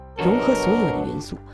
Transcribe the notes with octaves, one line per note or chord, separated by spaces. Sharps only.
B2 F#3 D4 F#4 A4 A#4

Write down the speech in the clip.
融合所有的元素，